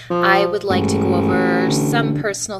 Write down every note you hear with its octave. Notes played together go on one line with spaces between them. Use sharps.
F3
A1 G2 G#3
D3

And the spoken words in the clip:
I would like to go over some personal